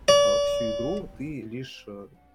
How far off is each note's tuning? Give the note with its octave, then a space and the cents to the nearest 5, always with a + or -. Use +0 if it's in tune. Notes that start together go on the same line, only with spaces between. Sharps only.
D5 -40